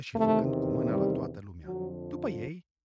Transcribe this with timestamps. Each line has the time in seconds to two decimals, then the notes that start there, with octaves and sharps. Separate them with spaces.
0.15 E2 C3 D#3 A3
0.90 G3
1.65 F2 D3 F3 F#3